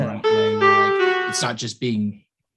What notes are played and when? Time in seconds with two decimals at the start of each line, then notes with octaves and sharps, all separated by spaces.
0.24 A4
0.61 G4
0.98 F#4